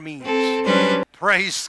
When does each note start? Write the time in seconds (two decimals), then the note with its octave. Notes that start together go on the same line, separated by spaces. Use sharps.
0.20 C4 A4
0.65 F#3 G3 C#4 D4 B4 C5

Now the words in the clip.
means. Praise